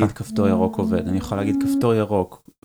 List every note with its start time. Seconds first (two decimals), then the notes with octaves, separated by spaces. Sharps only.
0.27 A3
0.73 A3
1.04 B3
1.35 C#4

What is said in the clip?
להגיד כפתור ירוק עובד, אני יכול להגיד כפתור ירוק